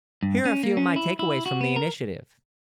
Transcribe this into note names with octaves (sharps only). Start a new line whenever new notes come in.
G2
C#4
A#3
C#4
E4
E4
F#4
B3
A#4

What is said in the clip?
Here are a few of my takeaways from the initiative.